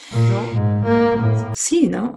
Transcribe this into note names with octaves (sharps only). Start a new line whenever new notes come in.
A#2
G#2
A#3
A2